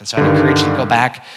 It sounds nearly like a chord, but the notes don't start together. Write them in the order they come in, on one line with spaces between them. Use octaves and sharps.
D3 G2 D#3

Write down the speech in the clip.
And so I'd encourage you to go back